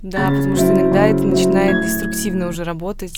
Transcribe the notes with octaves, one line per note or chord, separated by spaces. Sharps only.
C#3 A6
F#3 C4 E4
C#3
F#3 C4 E4
A2 G#6